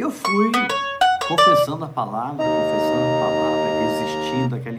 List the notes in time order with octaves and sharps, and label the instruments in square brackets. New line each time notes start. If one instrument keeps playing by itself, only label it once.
[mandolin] C#6
B3
C#5
F#5
C#5
D5
[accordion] D#2 A#5 [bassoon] D#4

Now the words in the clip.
eu fui confessando a palavra, confessando a palavra, resistindo àquela